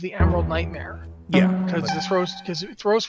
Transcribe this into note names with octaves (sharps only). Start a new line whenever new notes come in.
E2
F#3
G5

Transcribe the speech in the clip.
the Emerald Nightmare Yeah, because the Thros because Thros